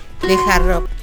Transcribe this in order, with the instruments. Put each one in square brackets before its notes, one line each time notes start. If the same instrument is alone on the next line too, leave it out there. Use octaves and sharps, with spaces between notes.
[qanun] F#4 [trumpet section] C6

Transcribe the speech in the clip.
de hard rock,